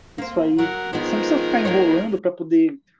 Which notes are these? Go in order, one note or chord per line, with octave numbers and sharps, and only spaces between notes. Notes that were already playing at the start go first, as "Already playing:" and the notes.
A#3 C4
F#3 A#4 F#5
D#3 F3 G#3 B3 A#4
A#3 C#5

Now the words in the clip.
isso aí, né, você não precisa ficar enrolando para poder